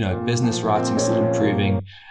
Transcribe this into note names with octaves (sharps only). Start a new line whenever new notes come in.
A#2
F3
A#2 C4
C#4
F3
C3 A#3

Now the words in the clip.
know, business writing, still improving